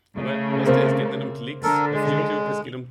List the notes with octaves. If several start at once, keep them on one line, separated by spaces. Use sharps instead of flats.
C#3 A3
A#3 C4
D3 A4 A#4
G#3